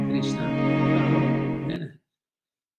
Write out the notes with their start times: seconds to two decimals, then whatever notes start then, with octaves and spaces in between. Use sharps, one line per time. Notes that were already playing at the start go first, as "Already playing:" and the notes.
Already playing: C#3 G#3
0.15 D#4
0.44 C#3 F#3 A#3